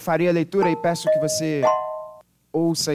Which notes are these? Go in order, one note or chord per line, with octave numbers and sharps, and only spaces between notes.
A#4 A5
D#5
D#5 E5 F#5 A5 B5 C6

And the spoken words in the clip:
farei a leitura e peço que você ouça